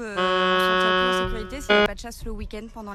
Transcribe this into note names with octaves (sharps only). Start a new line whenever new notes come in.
F#3
G#3